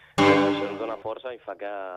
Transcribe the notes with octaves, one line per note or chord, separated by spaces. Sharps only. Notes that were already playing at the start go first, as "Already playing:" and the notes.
G2